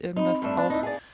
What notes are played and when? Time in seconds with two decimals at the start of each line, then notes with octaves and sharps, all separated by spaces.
0.16 C4 D#4 B5
0.42 G2 A3 D4
0.58 D4
0.70 D#4 E4
0.83 G#4 D5 F5